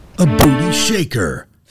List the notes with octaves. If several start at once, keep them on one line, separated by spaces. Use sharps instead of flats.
A3 D4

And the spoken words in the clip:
a booty shaker.